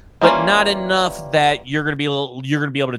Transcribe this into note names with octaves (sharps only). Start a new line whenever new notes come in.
E3 G3 A#3 C#4 F4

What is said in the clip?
but not enough that you're going to be able, you're going to be able to